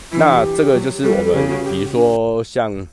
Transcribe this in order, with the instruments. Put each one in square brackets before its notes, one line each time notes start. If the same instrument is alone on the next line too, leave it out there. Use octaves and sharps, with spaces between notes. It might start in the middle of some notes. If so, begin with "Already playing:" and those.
[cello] E3 [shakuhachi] E4
[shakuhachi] D4
G4
[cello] F#3
[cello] G3 [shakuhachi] A4
[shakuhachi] B4
A4
[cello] C#3 [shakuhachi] G4
[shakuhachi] F#4
G4
D4